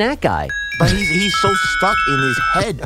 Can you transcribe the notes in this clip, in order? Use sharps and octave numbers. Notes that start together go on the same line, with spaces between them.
G#6
D7
G#6
C#7
G7
E6
F#6
C#7
E7
G6
E6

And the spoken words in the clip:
that guy? But he's he's so stuck in his head